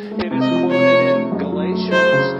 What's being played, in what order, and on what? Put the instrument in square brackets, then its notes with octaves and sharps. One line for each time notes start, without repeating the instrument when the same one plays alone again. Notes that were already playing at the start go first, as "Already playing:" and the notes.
Already playing: [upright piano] G#3
A3
C3
[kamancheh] D#5
[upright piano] F3
[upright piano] C3 [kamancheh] C#5
[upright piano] C3
A3
F#2
F#3
A3
[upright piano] F#3 [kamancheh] C5
[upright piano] C#3